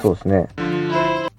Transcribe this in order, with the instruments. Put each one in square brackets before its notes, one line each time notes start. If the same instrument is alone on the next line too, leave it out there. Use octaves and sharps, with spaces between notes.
[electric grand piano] D3 F3 F4
[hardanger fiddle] E4 C5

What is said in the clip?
そうですね。